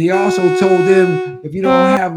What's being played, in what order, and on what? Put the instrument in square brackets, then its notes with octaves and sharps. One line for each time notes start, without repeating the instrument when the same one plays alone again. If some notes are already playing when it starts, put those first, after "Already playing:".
[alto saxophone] F#4
[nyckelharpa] C4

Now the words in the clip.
he also told them, "If you don't have